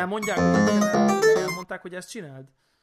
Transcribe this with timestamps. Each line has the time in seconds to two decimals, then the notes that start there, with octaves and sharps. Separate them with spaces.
0.23 C#6
0.37 F2
0.54 G#2
0.67 G#3
0.81 D#5
0.94 C#2
1.09 G4
1.22 A4
1.36 F#3
1.48 C6